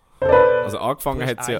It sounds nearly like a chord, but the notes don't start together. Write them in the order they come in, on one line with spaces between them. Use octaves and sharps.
C5 A4 D5 B4